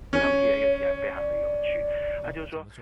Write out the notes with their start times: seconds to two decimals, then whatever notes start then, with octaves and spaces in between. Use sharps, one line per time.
0.13 C#4 C#5
1.16 D5